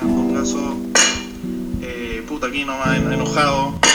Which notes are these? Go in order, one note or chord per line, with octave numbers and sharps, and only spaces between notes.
G3 B3 E4
F#3 B3 E4
C#3 E3 A3 C#4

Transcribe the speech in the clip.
Eh, puta, aquí nomás en- enojado